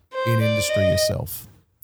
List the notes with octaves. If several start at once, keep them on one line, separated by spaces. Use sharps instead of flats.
C5
D5
D#5